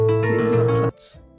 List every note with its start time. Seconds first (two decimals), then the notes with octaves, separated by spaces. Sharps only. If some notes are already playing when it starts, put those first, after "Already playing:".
Already playing: A2
0.08 E4
0.23 A3 A#4
0.38 A#1
0.53 A#2
0.68 C#4